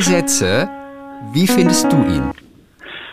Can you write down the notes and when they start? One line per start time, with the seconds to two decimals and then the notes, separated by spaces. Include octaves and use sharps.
0.06 C#4
1.49 B3
1.66 D#4
1.76 B3
1.84 C#4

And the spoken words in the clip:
Sätze. Wie findest du ihn?